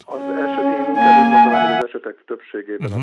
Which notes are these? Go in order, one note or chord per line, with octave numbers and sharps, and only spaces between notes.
C#4
A#3 G#5
E5 F#5